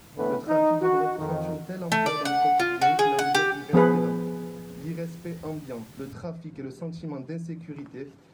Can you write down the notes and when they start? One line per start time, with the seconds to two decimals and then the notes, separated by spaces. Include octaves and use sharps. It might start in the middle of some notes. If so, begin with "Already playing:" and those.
0.17 A2 D3 E3 A3 B3 B4
0.48 D#4
0.82 F#4
1.19 F2 D#3
1.92 A3
2.06 D5
2.25 F#5
2.60 F4
2.82 F#4
2.99 G#4
3.19 F#5
3.34 G4
3.73 F3 B3 G#4 B4